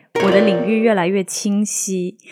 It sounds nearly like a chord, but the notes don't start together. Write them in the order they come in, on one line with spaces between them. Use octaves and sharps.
A#4 C#5 G4 F4 D5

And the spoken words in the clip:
我的领域越来越清晰。